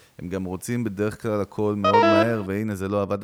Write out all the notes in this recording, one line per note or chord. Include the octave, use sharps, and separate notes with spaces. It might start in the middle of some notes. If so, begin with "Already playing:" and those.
D#5
A#4
E4